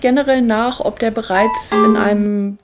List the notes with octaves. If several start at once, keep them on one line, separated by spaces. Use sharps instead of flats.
A5 B5
A3 G4 G#4 C5 D6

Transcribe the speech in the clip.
generell nach, ob der bereits in einem